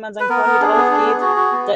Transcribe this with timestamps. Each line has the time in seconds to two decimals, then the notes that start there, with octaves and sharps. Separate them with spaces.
0.20 B4
0.29 B3 A#4
0.45 B3
0.60 D4 G#4
0.76 B3
0.91 D4 G#4
1.05 B3
1.21 F#4 G#4
1.36 F#4
1.52 B3